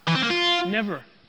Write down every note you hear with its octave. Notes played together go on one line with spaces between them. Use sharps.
E3
C4
A#3
F4